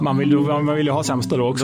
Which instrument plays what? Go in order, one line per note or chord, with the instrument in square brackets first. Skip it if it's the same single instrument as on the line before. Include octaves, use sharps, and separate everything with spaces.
[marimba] F#3
D4
C3
A4
G#5
A2
C4
F#3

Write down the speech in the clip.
Man vill, man vill ju ha sämsta då också.